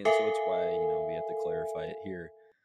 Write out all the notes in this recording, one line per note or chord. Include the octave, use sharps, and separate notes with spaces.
A4 A#4 E5 F5 G#5